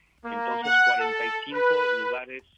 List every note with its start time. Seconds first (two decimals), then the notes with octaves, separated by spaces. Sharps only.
0.24 A#3
0.62 F#5
0.99 A4
1.52 B4